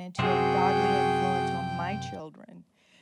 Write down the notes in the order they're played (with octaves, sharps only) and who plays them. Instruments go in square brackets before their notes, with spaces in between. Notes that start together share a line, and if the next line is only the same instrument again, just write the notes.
[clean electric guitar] F#2 C3 C4 [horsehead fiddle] F#4 G#4 [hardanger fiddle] G5